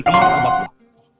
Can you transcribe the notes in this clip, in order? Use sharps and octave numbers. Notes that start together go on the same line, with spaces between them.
F5
C6
F#5